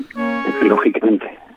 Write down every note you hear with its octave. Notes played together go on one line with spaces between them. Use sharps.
A#3 C#4 C#5
G#4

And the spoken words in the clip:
Pues, lógicamente,